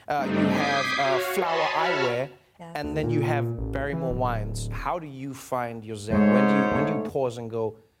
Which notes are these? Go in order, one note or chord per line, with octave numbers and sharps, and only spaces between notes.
G2 A3 C4 D4 D#4
D6 D#6 G6 G#6 B6 C7
F#4 C#5 F5
C#5 D#5 G#5 A5 B5 C6
F#4 C#5 E5 A5 B5 F6
D2
A#2
A1
E3
D1
G#2 G#3 A3 C5 C#5
A3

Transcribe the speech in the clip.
Uh, you have uh, Flower Eyewear. And then you have Barrymore Wines. How do you find your zen? When do you when do you pause and go,